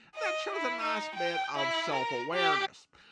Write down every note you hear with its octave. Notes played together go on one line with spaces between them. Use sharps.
D#5
E4
D#4
G5
E4
A#4
G4